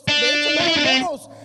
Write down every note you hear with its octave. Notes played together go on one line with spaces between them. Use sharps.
D4
F4
E4
D4
C4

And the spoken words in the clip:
de hecho, no volvemos